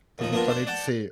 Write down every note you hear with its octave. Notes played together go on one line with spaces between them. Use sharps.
D#2 F3 D#4
A#3 B3 D4 F4 A#4
D4 C5 D5
D5 F#5 G5 A5 D6